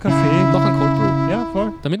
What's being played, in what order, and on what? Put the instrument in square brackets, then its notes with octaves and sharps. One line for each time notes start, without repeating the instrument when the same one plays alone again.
[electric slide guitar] C#3 [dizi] E4